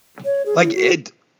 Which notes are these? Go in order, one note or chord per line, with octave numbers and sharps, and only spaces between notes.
C#5
G#4
E4
F#4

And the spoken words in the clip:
Like it